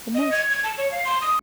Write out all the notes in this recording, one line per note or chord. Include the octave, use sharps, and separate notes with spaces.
D#5
G#6
G#6
A5
C#5
F5
C6
D#6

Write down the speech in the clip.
¿Cómo es?